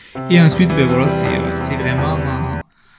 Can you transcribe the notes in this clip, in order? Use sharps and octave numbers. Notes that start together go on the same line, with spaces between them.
C3
G3
E2
E3
C3
G3
E2
E3
C3
G3
E2